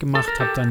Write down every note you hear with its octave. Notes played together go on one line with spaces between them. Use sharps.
A4
A#4
G4 A4